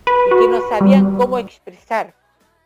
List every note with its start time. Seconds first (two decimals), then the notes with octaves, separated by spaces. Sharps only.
0.07 B4
0.31 F#4
0.81 G3